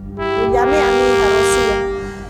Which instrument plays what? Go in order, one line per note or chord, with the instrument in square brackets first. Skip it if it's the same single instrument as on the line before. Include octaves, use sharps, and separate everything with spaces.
[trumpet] E4 [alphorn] G4
[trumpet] A#3